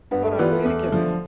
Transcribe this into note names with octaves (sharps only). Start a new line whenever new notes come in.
G2 B3
A3
E3 G3 B3 F4 B4
A3
E2
D3 F3